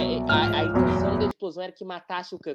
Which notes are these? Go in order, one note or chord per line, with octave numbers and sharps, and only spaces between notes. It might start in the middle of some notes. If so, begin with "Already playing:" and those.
Already playing: C2 B2 F#3
A1 G#2 F3 F6
F#1 E2 B2 F#3